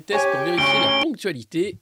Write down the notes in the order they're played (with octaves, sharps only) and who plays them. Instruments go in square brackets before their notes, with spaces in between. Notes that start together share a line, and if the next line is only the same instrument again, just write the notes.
[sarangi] G4 [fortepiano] C#5 G#5
[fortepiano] D2 [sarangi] C#4 [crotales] D7 G7